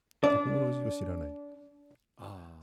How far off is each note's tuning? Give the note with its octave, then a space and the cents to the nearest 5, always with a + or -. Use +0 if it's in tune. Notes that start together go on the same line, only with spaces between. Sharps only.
D4 -30 D5 -20